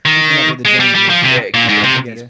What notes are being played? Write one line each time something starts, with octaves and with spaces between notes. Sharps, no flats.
D#3
G#3
G3
G3
F3
C3
A#2
G#2
C3